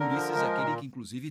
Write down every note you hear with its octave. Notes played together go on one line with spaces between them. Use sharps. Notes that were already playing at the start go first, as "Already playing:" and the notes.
Already playing: D3 A#4
F3
G#3
A#2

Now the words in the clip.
Ulisses, aquele que inclusive